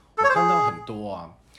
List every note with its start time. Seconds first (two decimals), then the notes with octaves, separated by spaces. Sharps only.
0.18 A4
0.24 C#5
0.30 C5
0.35 G#4